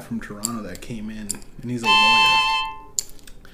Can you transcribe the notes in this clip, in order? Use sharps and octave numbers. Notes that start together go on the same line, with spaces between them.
A5 C6